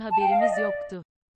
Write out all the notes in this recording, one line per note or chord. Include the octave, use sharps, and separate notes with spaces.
A5
G5
F5
D#5
D5